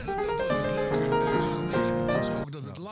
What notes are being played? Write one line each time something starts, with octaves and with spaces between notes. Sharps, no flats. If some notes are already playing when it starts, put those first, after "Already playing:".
G4
G#4
A#4
C5
D3 G#3 D5
C5
G#4
C3 D#3 A#3 G#4
A#4
G#4
D3 F3 G#3 A#4
A#2 F3 A#3 C5
D5
A#2 G3 A#3 D#5